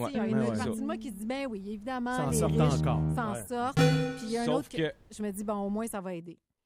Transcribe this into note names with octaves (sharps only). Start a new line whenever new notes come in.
A3
D#2
D#3 C4 B4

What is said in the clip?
Ouais, il y a une ben ouais. partie de moi qui se dit, ben oui, évidemment, S'en les sortent riches encore, s'en ouais. sortent. Puis il y a un Sauf autre que... que- je me dis, bon, au moins, ça va aider.